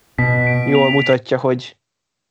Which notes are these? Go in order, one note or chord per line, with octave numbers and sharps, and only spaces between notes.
B2 B6
D7
F7